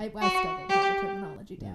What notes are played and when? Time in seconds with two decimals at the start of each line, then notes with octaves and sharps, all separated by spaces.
0.21 F#4
0.69 G4